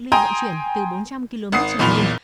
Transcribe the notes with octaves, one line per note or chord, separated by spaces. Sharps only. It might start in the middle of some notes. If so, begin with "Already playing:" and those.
G5 G#5 A#5 C6 D#6
G#1 F#5 D#6 C7
B1 E2 A#2 B5 F7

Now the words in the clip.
ly vận chuyển từ 400 km trở lên,